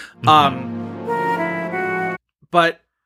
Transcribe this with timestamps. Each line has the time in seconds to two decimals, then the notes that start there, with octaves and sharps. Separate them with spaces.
0.11 G#2 F3 A#3
0.74 D3 F3 A3 C#4 F#4
1.07 A#4
1.38 A2 F3 G#3 E4
1.71 F#4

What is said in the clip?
Mhm. Um, but